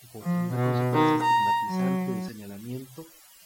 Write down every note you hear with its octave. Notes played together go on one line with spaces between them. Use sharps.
F3
B2
D#3
A#5
F#3